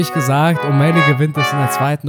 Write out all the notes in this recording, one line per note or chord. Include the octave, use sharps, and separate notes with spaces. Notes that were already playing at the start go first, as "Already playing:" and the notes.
Already playing: B3 F#4
C#5
G#3 D4 F#4 B4
C#5
G#3 C#4 F#4 D5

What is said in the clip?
ich gesagt, O'Malley gewinnt es in der zweiten